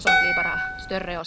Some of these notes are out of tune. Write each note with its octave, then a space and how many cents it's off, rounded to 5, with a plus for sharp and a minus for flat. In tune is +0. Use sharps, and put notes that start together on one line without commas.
F#5 +25